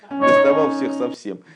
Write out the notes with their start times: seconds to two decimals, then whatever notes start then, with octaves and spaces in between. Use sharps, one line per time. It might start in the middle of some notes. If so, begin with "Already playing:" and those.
0.11 C#4
0.21 D#4 C#5
0.36 D#4
0.50 C#4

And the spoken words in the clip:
доставал всех совсем.